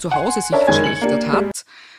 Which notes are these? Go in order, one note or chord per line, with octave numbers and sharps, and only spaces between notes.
F#5 G#5 C6
C#4 D4 A#4 C#5 E5 A5
F#1 D#3 G#3 C#5 G#5 G#6
C#7 F#7
A#3 D4 G4
G3 G#3